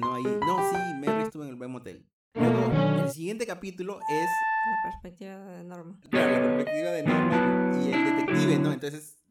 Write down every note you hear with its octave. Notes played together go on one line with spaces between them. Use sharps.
C6
G#3
B5
G4
G5
A3
B2 A3 A#3
D3 D#3 F#3 C#4
A5
B3 G4 A4 B4 C#5 D#5
D#5
E3 F#3 B3 C4 F4
F#3 B3 E4 B4 A5
D4 E4
D3 F#3 E4 G4